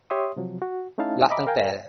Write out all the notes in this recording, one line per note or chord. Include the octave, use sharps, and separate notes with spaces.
G4 C#5 E5 C6 D#6
C3 F3 F#3
F#4
A3 C#4 D#4 E4 F5 A5
D#5 E5 A#5 B5 D6
A#4 F5 G5 G#5 A#5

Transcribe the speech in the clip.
ละตั้งแต่